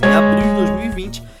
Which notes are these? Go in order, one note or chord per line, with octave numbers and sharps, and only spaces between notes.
G#3 C#5 G#6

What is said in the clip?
em abril de 2020